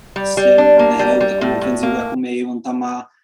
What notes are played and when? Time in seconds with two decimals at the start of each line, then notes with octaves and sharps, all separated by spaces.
0.16 G3
0.37 G3
0.58 D4
0.79 A#3
0.99 G3
1.20 G3
1.41 A2
1.61 A2
1.83 A#3